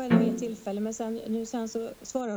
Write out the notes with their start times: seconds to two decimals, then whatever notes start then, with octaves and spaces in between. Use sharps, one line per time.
0.10 F3 F#3 A3 A#3 C4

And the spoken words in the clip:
henne vid ett tillfälle men sen, nu sen så svarar